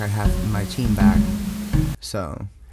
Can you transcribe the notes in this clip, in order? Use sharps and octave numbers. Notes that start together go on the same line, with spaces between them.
F#3
G#3
G#3
F#3
D#3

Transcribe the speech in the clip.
I have my team back. So